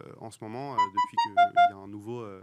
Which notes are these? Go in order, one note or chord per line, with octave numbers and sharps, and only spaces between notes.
B5
B5
A#5
F5
F5